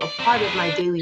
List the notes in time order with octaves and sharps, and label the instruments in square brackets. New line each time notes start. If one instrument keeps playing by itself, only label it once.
[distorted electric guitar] D5
C4 E4
A#2 G#3
G#4 B4
D4